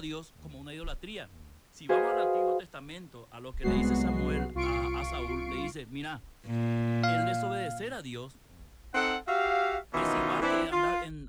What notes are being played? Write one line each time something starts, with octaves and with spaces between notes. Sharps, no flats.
F#4 G#4 B4 C5 D#5 F5
C2 F#3 G#3 B3 F#4 C7
C2 F4 C#6 C7 D7
A#2
F5
C4 D#4 A4 F#5
F#4 G4 E5 F5
B2 D#3 E3 C#4 D#4 F4
E3 C4 D4 E4
F4